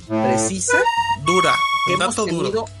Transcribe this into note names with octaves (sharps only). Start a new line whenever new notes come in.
A2
B4
A#5
C#6